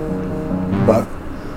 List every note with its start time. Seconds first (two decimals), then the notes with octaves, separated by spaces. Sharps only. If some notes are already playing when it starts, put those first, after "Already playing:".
Already playing: D#3
0.08 F#2
0.30 D#3
0.50 F#2
0.71 G2 A#2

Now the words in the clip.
But,